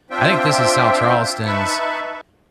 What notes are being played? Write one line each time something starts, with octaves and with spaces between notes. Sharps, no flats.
C4 D4 F4 C5 E5 G5
D#4 B4 E5 A5 B5 C#6